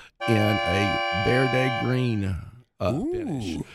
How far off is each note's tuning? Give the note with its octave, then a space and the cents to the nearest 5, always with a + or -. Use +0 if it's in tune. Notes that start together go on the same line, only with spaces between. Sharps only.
F4 -20 D5 -30 G5 +0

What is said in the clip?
in a verde green uh, finish.